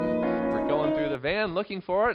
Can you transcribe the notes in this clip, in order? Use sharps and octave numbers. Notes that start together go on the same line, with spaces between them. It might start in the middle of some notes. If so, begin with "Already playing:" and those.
Already playing: F3 A#3 D#4 B4 D#5
C#4 F4
C#4 F4
D#4
C#4
D#4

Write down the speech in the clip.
And we're going through the van looking for it.